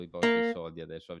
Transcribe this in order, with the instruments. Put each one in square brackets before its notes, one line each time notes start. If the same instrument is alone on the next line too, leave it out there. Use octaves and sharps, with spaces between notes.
[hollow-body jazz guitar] A#3